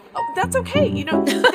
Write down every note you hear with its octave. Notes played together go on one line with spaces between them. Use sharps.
A#5
F2
F#2 A#2 G3 D4
G#3 C#4 E4 F#4 G4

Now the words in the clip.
Oh, that's okay. You know, the,